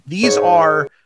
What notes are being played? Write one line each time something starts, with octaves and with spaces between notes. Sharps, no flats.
G#2 G#4 C#5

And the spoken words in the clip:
These are